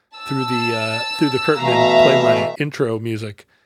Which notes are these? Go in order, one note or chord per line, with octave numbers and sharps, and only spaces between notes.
A5 E6
B2 E3 A3 E5 F5 A#5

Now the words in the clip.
through the uh, through the curtain and play my intro music.